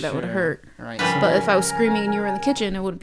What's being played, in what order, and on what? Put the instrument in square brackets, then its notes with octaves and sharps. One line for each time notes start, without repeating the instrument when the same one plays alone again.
[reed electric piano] G#2 F3 B5 [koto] C#3 G3 B4 [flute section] A#4 [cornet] G#5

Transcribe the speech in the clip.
That would hurt. Right. So But they, if I was screaming and you were in the kitchen, it wouldn't